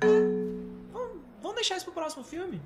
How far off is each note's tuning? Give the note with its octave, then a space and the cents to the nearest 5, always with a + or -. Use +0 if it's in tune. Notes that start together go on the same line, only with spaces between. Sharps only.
F#3 +0 B3 +0 G#4 +45